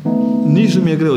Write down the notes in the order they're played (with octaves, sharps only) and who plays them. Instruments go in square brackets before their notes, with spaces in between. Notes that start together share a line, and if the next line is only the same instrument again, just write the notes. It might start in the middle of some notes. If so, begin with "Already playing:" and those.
[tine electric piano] E3 A3 B3 D#4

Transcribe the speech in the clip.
Nici nu mi-e greu.